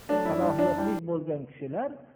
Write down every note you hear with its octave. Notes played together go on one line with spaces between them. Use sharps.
F#3 A3 D4
F#2 E4
E3 G3 D4
F#2 D4
E3 G3